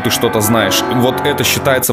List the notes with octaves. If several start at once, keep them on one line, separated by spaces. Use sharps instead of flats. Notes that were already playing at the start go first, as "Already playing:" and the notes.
Already playing: G#1 E2
C#3
E1
E1 E4
C#4
C#3
E4
E1 F#4
C#3
F#1
F#3
F#1
C#3